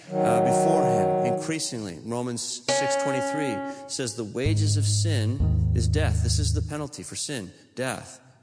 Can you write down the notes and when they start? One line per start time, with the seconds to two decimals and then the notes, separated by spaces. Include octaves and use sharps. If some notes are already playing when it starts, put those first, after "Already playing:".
0.08 D#3 F#3
2.68 C#4
4.46 G#2
5.40 D#2 G#2 D#3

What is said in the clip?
uh, before him increasingly. Romans 6:23 says the wages of sin is death. This is the penalty for sin, death.